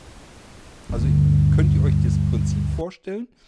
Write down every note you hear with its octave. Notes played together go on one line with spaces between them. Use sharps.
D2 G2